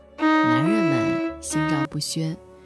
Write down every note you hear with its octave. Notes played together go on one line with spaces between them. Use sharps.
D#4
E4
D#4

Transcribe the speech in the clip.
男人们心照不宣，